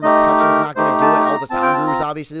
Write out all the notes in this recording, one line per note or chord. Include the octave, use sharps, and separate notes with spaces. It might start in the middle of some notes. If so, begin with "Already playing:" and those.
A3 D#4 G4 D#5
A#4
A3 D#4 G4 C5
A5
A#5
C4 F4 A5
G5
A5
A#5